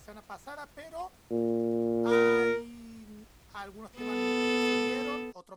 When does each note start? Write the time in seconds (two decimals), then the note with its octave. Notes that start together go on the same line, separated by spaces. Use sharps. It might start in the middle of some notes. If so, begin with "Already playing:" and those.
1.31 A#2
2.09 A#4
3.98 B3 A4